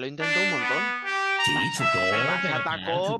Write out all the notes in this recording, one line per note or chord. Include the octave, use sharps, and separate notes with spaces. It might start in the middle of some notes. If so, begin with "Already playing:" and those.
D4
B3
G4
A#5
E5
C#4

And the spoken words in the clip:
lo intentó un montón. Sí, Barça, chutó. Barça atacó, chutó.